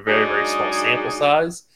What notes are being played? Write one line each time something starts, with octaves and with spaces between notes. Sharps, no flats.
F#3 G#3 D4 D#4 G#4